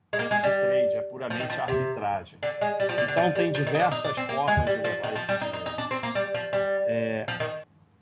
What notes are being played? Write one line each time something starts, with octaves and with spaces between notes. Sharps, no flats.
G#3
A#3
G#3
G3
F3
D#3
F3
C3
D3
G#3
G3
F3
D3
D3
F3
G3
F3
D#3
D#4
D4
D#4
D4
C4
A#3
G#3
G3
F3
D#3
F3
G3
D#4
D#4
D#4
D4
C4
A#3
G3
F3
G3
F3
D#3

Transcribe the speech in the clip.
de trade, é puramente arbitragem. Então tem diversas formas de levar esse dinheiro. É,